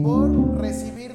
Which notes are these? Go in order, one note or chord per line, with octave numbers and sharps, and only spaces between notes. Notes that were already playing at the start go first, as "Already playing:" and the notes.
Already playing: D3
D2
C4